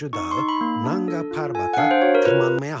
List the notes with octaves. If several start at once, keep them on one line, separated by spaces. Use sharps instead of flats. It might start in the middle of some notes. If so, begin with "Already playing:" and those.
D#4 C#6
C#6
C6
D#4
B5
A#3
D4
A4
F4
A4 G#5
F#5
D4 F5
C5
F#4 C#5
A#4
F4 B4